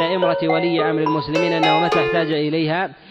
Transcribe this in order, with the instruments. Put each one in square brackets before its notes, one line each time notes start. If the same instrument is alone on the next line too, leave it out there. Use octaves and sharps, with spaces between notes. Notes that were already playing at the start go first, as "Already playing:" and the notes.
Already playing: [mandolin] A#4 [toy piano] B5
[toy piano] C#5
F#5
A4
B5
[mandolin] A4 [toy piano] C#5
[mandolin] G#4 [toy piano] F#5
[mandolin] F4 [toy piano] A4